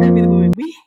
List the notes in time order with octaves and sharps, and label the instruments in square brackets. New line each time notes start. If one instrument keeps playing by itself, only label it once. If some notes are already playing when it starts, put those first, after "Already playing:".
Already playing: [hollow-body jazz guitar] F2 F3 A#3